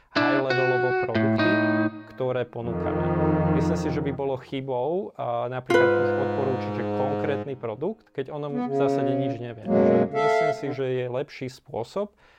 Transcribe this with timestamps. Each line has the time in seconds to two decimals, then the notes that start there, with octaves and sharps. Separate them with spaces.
0.17 D4 E4
0.50 F#4
1.15 A2
1.38 A2 D#4
2.63 F2 D#3
5.70 G#2 F4 B4
8.52 B3
8.65 C#3
9.65 F#2 B2 F#3 G#3 A#3
10.14 A4 E5 F5
10.60 D3